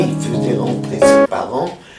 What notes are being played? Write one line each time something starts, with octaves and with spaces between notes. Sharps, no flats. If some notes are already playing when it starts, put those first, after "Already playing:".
Already playing: D#3 G3 C#4
C#3 G#3 D#4
G#3 B3 C#4 E4 G#4